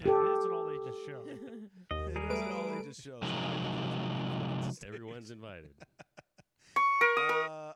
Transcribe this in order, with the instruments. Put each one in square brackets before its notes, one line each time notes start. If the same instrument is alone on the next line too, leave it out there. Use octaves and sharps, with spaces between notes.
[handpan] G4 A4
[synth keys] D#2 [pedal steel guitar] D#5
[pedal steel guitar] G3 G#4 A#4
[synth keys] A3 B4 D7
[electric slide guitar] C3 F3 F#3 G#3 D#4 A#4
[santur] C#6
A#4
D#6
A#4